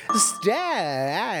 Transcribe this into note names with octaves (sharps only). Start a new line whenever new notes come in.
D6